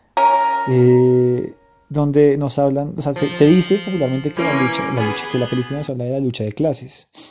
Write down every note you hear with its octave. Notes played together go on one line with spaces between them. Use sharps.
C#4 A#4
F3
E3 A#3 C#4
B3 G#4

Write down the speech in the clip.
Eh, donde nos hablan, o sea, se, dice popularmente que la lucha, la lucha, que la película nos habla de la lucha de clases.